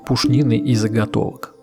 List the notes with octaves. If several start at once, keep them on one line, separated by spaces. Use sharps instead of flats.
D4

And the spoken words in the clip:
пушнины и заготовок.